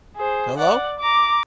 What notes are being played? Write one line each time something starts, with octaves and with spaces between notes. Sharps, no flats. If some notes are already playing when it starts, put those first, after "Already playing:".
G#4 C5
D5 F#5
A#5 D6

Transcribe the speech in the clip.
Hello.